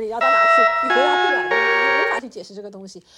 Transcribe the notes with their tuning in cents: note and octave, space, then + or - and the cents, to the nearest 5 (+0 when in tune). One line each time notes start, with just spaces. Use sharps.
E5 +15 A#5 +25
F#4 -40 G#5 +0
G4 +0 A#4 +0 C#5 +0